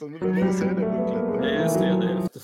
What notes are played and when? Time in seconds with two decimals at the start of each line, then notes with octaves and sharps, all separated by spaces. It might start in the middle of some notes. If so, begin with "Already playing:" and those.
0.22 F#3
0.42 G3
0.62 G3
0.82 A3
0.98 B3
1.13 A#3
1.28 G#3
1.39 A#3
1.44 A3
1.54 D#3
1.59 E3
1.74 F#3
1.90 F3
2.06 F3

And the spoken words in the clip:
men det är CD-bukletten. Det är CD-häftet.